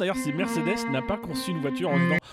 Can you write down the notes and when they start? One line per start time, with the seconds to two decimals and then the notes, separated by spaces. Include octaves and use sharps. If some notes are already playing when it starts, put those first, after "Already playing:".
0.12 C4
0.41 A#3
1.30 C4
1.88 F3